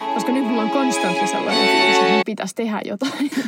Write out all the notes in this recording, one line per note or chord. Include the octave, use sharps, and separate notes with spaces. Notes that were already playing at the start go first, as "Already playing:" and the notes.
Already playing: A3 C#4 E4 G#4
C#4 E4 G#4
G#5
A3 C#4 F#4 A4 F#5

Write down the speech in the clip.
Koska nyt mulla on konstantli sellainen fiilis, että mun pitäisi tehdä jotain.